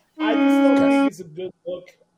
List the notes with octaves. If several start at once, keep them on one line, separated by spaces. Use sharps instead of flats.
D#4
C#4